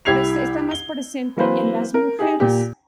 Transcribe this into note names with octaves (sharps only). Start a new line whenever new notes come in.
C2 E4 G4 G#6 C7 F7
G7
E3 F#3 A#3 C4 B4 C5
A#4
D#4 G4 G#4
A#2 G4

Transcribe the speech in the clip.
está más presente en las mujeres,